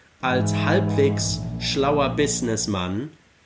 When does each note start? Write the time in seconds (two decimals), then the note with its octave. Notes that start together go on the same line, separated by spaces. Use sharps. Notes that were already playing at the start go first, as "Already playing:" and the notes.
0.25 G#2 E3
1.28 A#1